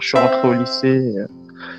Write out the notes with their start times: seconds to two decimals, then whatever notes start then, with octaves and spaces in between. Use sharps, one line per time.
0.15 C4 E5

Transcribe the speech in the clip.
je suis rentré au lycée et, euh,